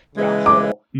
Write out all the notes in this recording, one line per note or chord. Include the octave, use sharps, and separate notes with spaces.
C#3 E3 G#3
D6